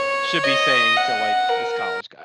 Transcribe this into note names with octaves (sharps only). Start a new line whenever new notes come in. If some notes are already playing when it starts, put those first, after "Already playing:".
Already playing: C#5
D#5
F#5
A#4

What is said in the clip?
should be saying to like this college guy.